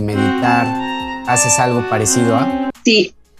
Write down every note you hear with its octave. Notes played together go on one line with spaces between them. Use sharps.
C4 F#4
A5
A#5
D5 A5
F#4
C4 C#4